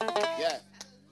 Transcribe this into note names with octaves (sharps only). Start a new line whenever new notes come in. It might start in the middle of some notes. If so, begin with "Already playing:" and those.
A3
F4
G#3
E4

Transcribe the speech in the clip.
Yeah.